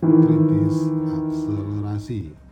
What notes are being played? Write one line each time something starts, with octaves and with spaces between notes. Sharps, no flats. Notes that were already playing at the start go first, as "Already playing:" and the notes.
D#3 E3